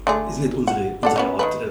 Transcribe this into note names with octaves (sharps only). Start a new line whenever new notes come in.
D3 A3 G#4
F#5
D4 A4 F#5
B3 C#4 D#4
D#3 E3 B4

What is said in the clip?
ist nicht unsere, unsere Art äh,